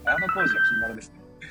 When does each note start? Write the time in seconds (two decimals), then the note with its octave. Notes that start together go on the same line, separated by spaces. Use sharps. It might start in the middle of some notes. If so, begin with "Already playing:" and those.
0.07 F#6
0.18 B6
0.29 E6
0.40 G6
0.50 G6